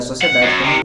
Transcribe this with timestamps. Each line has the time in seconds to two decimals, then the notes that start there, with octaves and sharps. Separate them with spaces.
0.22 F#5
0.42 F#2
0.64 C3